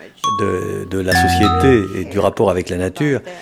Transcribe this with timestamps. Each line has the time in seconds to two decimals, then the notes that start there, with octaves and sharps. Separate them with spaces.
0.24 C#6
1.12 F2 F#5 G#6 A6
1.43 D#6 E6